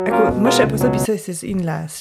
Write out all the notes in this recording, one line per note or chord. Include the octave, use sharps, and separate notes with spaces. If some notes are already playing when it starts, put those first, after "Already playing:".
Already playing: F#3
A#3 C#4 F4 A#4
B2
G#3 B3 F4 A#4
C#2
B2 F#3